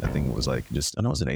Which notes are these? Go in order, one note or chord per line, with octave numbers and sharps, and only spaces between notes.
F#1 B1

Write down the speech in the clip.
I think it was like just, I know it was an A.